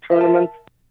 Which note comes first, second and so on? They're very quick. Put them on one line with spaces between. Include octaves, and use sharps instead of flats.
E5 A#4 A5